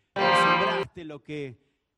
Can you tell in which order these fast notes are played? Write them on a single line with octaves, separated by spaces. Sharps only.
G3 A#3 F3